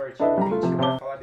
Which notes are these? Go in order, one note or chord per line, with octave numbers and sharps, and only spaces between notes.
D4 E4 A4 B4 D#5 E5
G3 A#5
A3 F4
C3 F3
C3 C5 E5 A5 D6 G7